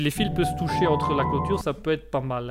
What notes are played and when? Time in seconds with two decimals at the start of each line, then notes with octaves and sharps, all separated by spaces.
0.17 E2 D3 F#3 F#5
0.43 F#5
0.69 E2 D3 F#3 A5
0.85 B5
1.03 C6
1.20 E2 D3 F#3 B5
1.38 C6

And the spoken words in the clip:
les fils peuvent se toucher entre la clôture, ça peut être pas mal.